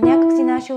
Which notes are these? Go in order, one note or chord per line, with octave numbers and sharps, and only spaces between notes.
E4